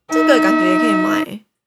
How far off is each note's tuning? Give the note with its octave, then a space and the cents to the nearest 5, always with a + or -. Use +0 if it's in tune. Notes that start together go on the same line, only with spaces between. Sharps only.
D#4 +5 E5 -35